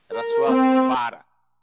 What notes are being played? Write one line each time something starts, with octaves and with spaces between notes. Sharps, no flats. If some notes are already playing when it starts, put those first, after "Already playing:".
A#4
C4